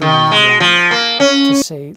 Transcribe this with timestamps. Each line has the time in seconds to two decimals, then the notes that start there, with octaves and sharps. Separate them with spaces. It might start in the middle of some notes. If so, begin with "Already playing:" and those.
0.02 D#3
0.32 G#3
0.60 F3
0.91 A#3
1.20 C#4